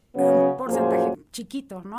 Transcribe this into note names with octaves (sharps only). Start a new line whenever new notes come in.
C#3 F#3 B3 C#4
F#2 A#2 F3 A#3 G#4 C5